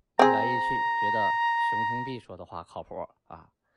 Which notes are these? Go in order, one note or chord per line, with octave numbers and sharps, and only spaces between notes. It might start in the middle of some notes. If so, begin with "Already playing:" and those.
C4 G#4 A#5